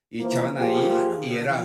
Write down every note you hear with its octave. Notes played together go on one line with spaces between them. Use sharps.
E3 F3 A#3
F3 A#3 F4 G4 G#4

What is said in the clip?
Y echaban ahí Ah, y era...